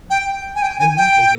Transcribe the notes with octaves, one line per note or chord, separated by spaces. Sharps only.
G5
G#5
G5
G#5
G5